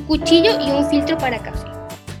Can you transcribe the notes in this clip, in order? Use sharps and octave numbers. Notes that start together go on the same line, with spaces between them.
D3 E4
D3
D4
F2
E4
F2
D3 D4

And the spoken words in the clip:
cuchillo y un filtro para café.